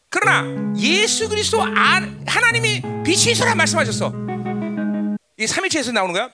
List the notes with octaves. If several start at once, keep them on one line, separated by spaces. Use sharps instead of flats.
C#3 B4
G#3
B3
F#2
G#3 A4
C#2
C#2
B2
A2 G#4
A2
G#3
B1
G#3
F#4
G#3 F#4
E4
G#3 D#4
D#4